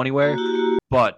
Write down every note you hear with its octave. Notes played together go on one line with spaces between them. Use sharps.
A#3 F#4
E4 G4
F#4
A#3 G4